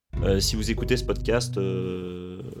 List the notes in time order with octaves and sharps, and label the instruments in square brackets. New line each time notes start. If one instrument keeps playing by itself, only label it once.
[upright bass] G1 C#2
[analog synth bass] B2